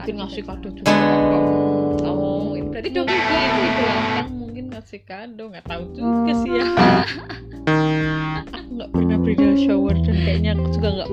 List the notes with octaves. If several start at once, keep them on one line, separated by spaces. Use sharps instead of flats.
D3 G#3 B3 F#4 A5
B2 A3
A#3
F4
C2 F2 B2
D#3
F2
C#4
E2